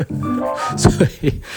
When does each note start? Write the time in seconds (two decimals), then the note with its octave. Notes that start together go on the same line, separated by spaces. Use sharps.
0.10 G2 A#2 C#3 G#3 D4
0.23 B3 D4 D6
0.40 C5 D5 E5 G5 A5 C6
0.57 F#5 G5 A#5 D#6 E6
0.69 G2 A#2 D3 G#3 F4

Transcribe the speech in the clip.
所以，